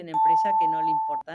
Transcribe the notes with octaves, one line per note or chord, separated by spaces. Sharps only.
A5